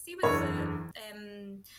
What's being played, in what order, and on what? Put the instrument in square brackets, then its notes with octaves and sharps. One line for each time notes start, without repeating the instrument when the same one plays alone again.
[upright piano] F#1 E2 D3 C#5